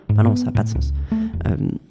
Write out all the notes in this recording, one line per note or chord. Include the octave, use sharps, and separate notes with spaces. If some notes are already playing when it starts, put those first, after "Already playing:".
G#2
B3
A2
C#2
A3
E1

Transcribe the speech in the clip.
Ben Non, ça n'a pas de sens. Euh,